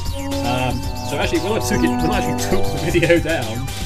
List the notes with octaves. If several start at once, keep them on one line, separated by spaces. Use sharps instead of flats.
C#4
B2
B3
G2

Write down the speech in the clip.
Um, so actually, when I took it, when I actually took the video down